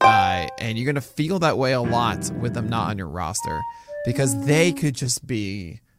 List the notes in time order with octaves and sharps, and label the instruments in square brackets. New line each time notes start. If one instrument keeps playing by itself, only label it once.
[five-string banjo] C5 G5
[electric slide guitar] F2 B2 D#3 G3 B3 E4
[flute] A#5
D5
C#4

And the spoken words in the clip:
Uh, and you're gonna feel that way a lot with them not on your roster because they could just be